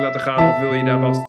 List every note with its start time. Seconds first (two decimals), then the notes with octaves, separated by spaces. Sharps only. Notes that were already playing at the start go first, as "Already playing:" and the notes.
Already playing: E5
0.38 E3 E5 A5
0.70 C3